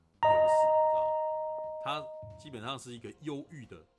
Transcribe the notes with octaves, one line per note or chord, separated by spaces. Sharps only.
D#5 A#5